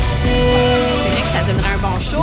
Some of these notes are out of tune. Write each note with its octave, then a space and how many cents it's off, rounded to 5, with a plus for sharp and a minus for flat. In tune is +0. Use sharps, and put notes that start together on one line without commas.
B3 +0 B4 +0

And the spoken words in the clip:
C'est vrai que ça donnerait un bon show.